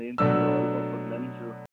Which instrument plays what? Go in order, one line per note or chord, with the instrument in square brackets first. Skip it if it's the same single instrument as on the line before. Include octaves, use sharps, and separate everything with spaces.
[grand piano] B2 F#3 A3 D4 E6